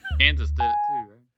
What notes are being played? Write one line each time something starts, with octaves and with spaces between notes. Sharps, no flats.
D2
G#5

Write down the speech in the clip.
Kansas did it too,